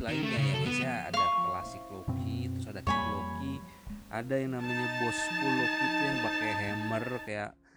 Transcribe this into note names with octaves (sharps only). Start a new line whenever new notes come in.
D#3
A3
C#3
A4
B3
F5 C#6
F#2 B2 C4
F2 G3 A#3 C#5 G#5 B5
D#4 A5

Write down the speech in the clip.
lainnya ya guys ya. Ada klasik Loki terus ada Kid Loki ada yang namanya Full Loki itu yang pakai hammer kayak